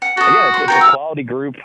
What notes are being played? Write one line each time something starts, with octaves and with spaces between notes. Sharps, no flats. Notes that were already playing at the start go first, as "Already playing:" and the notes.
F#5
F#4 A4 D#6
C6
F#4 A4 G5 A#5
F5 E6